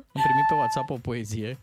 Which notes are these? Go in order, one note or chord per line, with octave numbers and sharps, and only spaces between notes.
A5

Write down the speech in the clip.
Am primit pe WhatsApp o poezie.